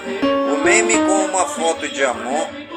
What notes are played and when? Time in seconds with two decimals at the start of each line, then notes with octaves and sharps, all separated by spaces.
0.22 C#4
0.65 F4
0.94 D#4